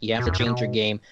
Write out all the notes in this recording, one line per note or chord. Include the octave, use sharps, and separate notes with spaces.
B2
E2
F#2
A2
B2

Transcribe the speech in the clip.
You have to change your game.